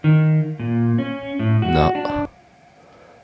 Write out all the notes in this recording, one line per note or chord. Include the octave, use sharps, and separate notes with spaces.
D#3
A#2
C#4
A2
F#4
D4